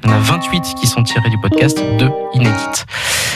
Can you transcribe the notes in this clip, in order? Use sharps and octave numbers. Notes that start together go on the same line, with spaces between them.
C4 D#5 A5 C#6
A#5
D#4 A#4
G3
C#4 D#4 A#4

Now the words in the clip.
Il y en a 28 qui sont tirés du podcast, deux inédites.